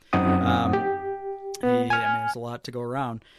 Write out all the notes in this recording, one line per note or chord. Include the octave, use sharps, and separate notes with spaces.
F#2 C4 D#4 F#5 D#6
G4
B3
G#5 F6